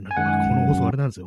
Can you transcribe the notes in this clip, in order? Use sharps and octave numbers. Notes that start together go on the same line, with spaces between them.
G#5
F#2 D#3 G#3 F#5
F#2 F#3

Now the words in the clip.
なんかまあ、この放送あれなんですよ。